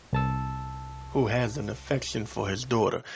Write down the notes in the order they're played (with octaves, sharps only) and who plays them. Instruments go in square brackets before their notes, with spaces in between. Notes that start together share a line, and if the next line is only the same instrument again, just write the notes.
[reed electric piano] C2 A5 E6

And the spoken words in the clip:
who has an affection for his daughter.